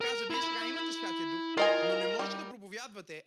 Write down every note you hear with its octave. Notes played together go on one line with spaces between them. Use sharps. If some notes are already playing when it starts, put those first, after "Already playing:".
A#4
E4 B5
F4 A#4 D#5 G#5
G3